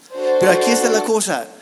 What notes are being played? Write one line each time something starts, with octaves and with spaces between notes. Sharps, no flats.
D4 F#4 A4 C5